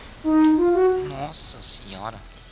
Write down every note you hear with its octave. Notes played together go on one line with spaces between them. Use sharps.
D#4
F4
F#4